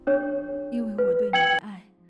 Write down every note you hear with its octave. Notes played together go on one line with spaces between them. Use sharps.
D4 C#5
B4
G5 E6 G#6 C#7 F#7